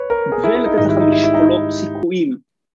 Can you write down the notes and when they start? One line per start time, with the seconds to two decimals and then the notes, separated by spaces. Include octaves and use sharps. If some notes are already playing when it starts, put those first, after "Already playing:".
Already playing: B4 C#5
0.10 A#4
0.32 G#4
0.44 E4
0.55 E4
0.66 D#4
0.78 G#2 D#3 G3 D#4
0.89 E4
1.00 D#4
1.12 E4
1.24 E4
1.35 D#4
1.46 E4